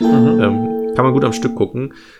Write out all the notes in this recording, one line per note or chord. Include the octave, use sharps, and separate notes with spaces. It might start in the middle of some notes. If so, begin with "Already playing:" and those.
A#3 E4 A4 G5